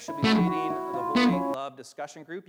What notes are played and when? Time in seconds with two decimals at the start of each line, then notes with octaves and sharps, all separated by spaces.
0.08 E4
0.24 A3 F#4
0.47 F#4
0.70 E4
0.93 F4
1.16 B3 E4
1.32 C#4